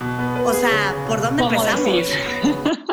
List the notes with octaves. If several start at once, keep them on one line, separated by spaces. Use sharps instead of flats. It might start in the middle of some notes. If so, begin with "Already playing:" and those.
B2
B3
B4
G#4
C#3
C#3
B2
B2
B3
C#4
B4
C#4
F#3
B3
C#3